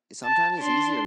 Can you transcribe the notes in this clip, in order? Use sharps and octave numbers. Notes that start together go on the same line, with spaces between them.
A5
D4 C6